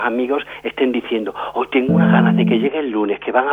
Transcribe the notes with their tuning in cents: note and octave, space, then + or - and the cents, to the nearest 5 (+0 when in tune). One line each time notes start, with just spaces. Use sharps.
F3 +0 A3 +0